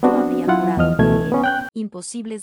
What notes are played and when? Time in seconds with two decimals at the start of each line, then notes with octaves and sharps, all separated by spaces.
0.03 B3 C4 D4 F#4
0.47 F#3 E4 F4 F#5
0.77 E2 F3 D#5 F6
0.99 C#2 B2 E3 A3 C#4 G#6
1.32 B3 C#4
1.44 G5 F#6 G6